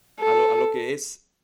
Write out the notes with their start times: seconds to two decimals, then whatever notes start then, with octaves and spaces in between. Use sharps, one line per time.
0.20 A4